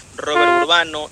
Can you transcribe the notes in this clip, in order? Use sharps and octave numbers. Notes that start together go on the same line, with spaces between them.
F4